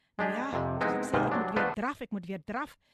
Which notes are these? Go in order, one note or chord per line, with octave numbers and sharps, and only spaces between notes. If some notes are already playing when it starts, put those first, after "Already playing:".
G#3 D4 G4 G#4
F2 C3
G#3 B3 C4 D#4 E4
G#2 C3 D#3 G3 G#3 A#3
F#3 D4
A3 B3 D4 F4 B4 C5